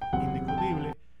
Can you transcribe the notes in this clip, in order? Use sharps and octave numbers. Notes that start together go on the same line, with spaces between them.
G5
F#1 E2 C3 F#5
G5
A5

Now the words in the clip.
indiscutible.